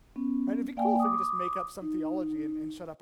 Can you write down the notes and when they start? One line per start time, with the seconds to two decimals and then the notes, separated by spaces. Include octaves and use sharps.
0.16 B3 C#4
0.77 A#3 D5 F5 G5 G#5
1.00 D6 D#6
1.82 D#4